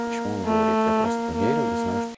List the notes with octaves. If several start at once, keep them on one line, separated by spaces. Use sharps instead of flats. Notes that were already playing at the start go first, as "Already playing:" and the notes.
Already playing: A#3
A3
A#3
A#3